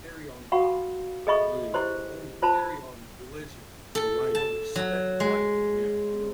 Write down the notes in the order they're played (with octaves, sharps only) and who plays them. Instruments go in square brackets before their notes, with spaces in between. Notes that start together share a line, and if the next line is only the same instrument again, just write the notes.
[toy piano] F#4 F5 F#5 B5 C#6
G#4 A4 D#5 E5 B5 C#6
E4 G4 C5 C6
F4 C5 A5 B5
[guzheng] A4
A5
F#3
G#3